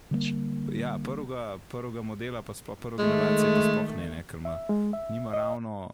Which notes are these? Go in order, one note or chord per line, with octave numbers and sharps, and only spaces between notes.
D3 G3 A#3
D#3 G#3 A3
E5
G#3
E5
D#5